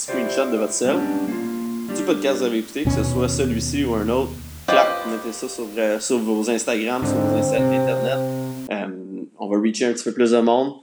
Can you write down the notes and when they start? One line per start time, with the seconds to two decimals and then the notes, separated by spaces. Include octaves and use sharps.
0.08 E4 F4 G4 C5 D5
0.85 G3 G#3 A#3 B3 C#4 D4
1.28 A#3 F4
1.89 G3 D4 G4
2.85 D#2 B2 C#4
4.68 F4 G4 B4 C5 D#5
7.02 G#2 D3 C4
7.58 C3